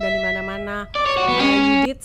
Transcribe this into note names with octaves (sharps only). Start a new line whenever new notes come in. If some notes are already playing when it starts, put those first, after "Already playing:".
Already playing: E5
D5
C#5
F#4
B3
C#4